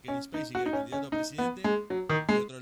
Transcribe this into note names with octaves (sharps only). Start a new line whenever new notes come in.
C#4
D#4
F#4
D#4
C#4
C#4
D#4
B3
G#3
F#3
D#3
G#3